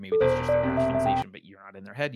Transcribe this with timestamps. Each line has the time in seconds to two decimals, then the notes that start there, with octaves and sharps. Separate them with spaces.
0.12 A4
0.21 E1 C5
0.49 D5
0.63 C3
0.77 E5
0.95 E5
1.06 G5